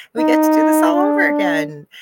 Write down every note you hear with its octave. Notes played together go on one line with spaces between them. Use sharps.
D#4
D4